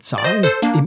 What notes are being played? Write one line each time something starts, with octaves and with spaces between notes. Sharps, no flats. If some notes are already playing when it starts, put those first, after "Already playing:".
D5
C5 D#5
A4 C5
A#3 D4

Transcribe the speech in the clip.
Zahlen, im